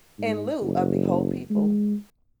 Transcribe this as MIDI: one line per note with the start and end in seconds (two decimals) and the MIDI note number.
0.19 0.46 44
0.62 1.42 30
1.50 1.94 56